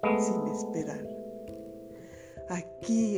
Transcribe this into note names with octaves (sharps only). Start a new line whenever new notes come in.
G#3 A3 B3